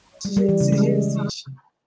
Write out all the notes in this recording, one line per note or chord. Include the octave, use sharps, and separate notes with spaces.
G3
G3
E3
C#3
G#3